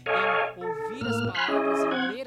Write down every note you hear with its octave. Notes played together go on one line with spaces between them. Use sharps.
A4 C#5 D#5 F5 G#5
A4
A2 A#3 F6
G#5 B5 C6 F6 F#6
C#4 E4 G#4 D#5
C4 F#5 G#6